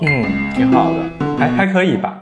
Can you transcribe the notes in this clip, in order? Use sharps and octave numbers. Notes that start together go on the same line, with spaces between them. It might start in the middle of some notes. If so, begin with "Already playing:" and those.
C7
C#2
C4
E3
D3
B2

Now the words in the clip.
嗯，挺好的，还还可以吧。